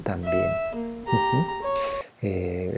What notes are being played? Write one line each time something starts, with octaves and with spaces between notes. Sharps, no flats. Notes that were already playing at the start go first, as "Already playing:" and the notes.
E5
A#3
G4 A#5
C#5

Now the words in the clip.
también. Eh,